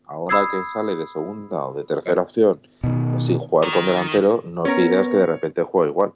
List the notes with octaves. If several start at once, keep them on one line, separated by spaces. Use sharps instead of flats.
B5 D#6 E6 G#6 C7
B2 D#3
D#3
B3 C#4 A#4 C#5 C#6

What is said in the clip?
Ahora que sale de segunda o de tercera opción sin jugar con delantero, no pidas que de repente juegue igual.